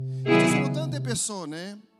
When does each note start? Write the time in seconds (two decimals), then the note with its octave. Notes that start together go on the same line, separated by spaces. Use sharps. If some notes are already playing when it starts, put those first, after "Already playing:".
Already playing: C3
0.27 D#3 F#3 B3 E4 G#4
0.50 C3
0.59 C#3
0.91 C3